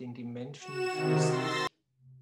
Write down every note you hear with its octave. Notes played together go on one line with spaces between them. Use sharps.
F#4 E7
C3 D#3
C6 E6 A6 A#6